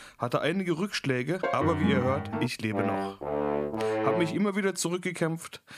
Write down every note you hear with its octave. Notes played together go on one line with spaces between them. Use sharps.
C5 C#5 F5
F#2 D#3
F#3 G#3 D4
G#2 G5
D#3 A3 A#3
G2
D2
A2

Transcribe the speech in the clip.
hatte einige Rückschläge, aber wie ihr hört, ich lebe noch. Hab mich immer wieder zurückgekämpft,